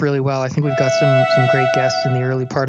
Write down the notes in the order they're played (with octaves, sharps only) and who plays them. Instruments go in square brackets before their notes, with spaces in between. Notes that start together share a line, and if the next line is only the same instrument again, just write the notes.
[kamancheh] E5 F#5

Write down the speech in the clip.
really well. I think we've got some some great guests in the early part